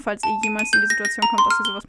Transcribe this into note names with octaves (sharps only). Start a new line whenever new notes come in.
A5
D#7
D#7
G6
A#6
A#6
A#5
C6
F6
G7